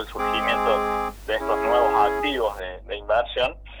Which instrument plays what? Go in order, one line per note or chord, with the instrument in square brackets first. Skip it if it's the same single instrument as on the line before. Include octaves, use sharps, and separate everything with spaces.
[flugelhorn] G#3 [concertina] C4 G#4 D6
[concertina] C#4 E4 [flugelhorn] G#4